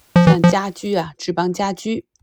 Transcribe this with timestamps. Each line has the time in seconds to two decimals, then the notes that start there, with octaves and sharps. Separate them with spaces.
0.16 F3
0.27 E3
0.44 F3